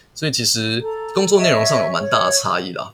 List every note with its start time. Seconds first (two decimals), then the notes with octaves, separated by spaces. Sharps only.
0.80 A4 A#5
1.35 C#5 D#5 E5 C#6
1.97 C#5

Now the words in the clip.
所以其实工作内容上有蛮大的差异啦。